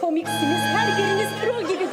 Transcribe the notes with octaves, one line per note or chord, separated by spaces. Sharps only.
A2 D#3 E4 G#5 G6 G#6